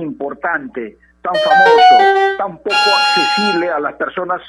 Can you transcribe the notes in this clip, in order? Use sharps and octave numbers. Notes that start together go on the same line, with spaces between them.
D#5
G5
A#4
F#5
G4
G4
G#5 F6